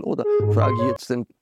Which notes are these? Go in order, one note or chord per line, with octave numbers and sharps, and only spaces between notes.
G#4
G#2
C6
C#5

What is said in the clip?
Oder frage ich jetzt den